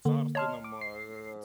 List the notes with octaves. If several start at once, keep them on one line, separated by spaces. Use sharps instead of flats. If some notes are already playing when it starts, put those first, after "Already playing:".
D3 A#3
C#5 D#5 A5 C6 F6
D6
C7